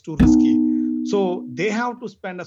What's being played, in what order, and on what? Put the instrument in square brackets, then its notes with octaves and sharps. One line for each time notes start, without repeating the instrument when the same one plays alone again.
[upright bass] B3 D#4